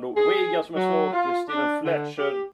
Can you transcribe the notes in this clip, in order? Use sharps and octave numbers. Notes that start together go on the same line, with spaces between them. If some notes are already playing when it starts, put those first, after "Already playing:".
G#4
F#3
F4
D4
D3
G4